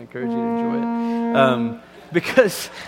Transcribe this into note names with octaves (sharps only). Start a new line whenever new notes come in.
A#3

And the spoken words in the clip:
to encourage you to enjoy it. Um, because,